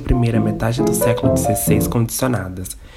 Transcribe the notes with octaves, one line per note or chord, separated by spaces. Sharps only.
F4
G#2 E3 F4
A2 F3 E4 G#4
B4 D5
F2 C3 E3 C5 E5
D5 F5
E2 D3 F3